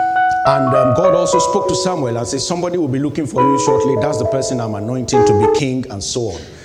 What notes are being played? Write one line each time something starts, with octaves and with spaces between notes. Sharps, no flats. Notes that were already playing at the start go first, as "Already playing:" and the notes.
Already playing: E4 B4 F#5 F#6
F#5 F#6
E5 E6
C#6
D#5 D#6
C#5 C#6
B4 B5
F#4 C#5
D#4 G#4 B4 C#5 B5
A4 A5
D#5
E5
D#4 F#4 G#4 B4 G#5
A4 A5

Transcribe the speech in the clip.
And um, God also spoke to Samuel and said, Somebody will be looking for you shortly. That's the person I'm anointing to be king, and so on.